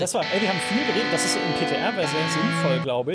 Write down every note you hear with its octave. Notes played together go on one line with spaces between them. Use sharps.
B3 A4
D3 F3
E3 C#4 A5